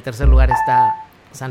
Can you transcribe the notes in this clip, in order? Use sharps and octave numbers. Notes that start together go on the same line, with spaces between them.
A#1
A5